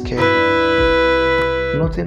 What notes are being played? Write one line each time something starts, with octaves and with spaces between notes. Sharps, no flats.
E4 B4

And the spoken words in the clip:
care. Nothing